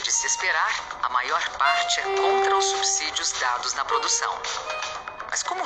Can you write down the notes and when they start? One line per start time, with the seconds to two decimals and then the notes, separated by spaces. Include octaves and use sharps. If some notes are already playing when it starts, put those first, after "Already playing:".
0.14 A#5
1.65 F5
2.03 G4
3.89 A#4
4.65 D#5